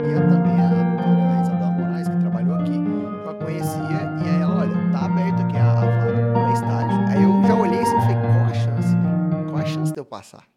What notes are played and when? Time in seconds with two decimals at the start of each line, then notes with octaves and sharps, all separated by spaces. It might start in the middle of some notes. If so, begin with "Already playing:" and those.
Already playing: D3 A#3
0.17 F3 F5
0.45 F3
0.58 G5
0.71 A#3
0.98 F3 G5
1.24 C4
1.38 G5
1.52 F3
1.78 F4
2.06 F3
2.32 F3
2.49 D#5
2.59 D4 D5
2.85 G#3
2.99 D#5
3.13 G#3
3.40 D#3
3.60 G5
3.67 D#3
3.79 F5
3.93 D#3
4.00 F5
4.20 F3 D#5
4.47 G#3
4.61 C5
4.74 F3
5.00 F3 A#4
5.28 A#2
5.55 A#2
5.81 A#3 F4
6.08 A#2 D5
6.35 A#3 A#5
6.62 A#2 G#5
6.82 A#5
6.89 G3 G#5
7.16 G3 A#5
7.43 A#3 A#5
7.70 A#3
7.83 A#5
7.91 G#5
7.96 A#2 G5
8.06 G#5
8.23 A#2
8.51 A#2
8.77 F3
9.04 D#3
9.31 D#3
9.58 D#3